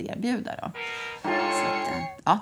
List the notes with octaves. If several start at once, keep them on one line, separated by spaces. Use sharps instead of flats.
B2 A#4
G2 G#3 F4 A4 C#5 G5 C7 C#7